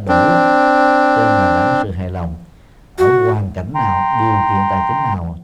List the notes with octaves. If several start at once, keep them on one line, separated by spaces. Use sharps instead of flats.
C4 D4
F#4
G5 A#5 C6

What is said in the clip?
đủ trên nền tảng của sự hài lòng ở hoàn cảnh nào, điều kiện tài chính nào